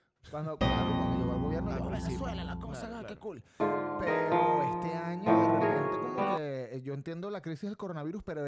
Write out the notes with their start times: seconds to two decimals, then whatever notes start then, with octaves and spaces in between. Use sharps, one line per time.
0.61 B1 F2 A#2 G3 D#5
3.60 G#2 D3 F4
4.07 D#4 G#4 A#4 D#5
4.32 F3
5.26 A2 D#3 F3
5.61 F#4 G#4 A#4 C#5
6.18 G3 B3 F#4 F#5